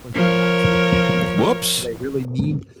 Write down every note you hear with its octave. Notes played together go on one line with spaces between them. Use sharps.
F3 A#4 C#5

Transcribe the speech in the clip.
Was it an accident? Whoops. Did they really mean